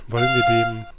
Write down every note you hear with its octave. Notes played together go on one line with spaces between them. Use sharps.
F5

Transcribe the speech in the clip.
wollen wir dem